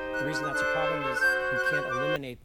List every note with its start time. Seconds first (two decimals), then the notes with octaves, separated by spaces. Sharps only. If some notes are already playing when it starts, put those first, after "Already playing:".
Already playing: D#4 G4 C5
0.16 F#6
0.33 F#6
0.44 D#6
0.51 D4 A4 C5 F#6
1.15 F#6
1.21 F#4 C5 G6
1.56 F#6
1.64 G6
1.72 F#6
1.91 F#4 D6
1.94 C5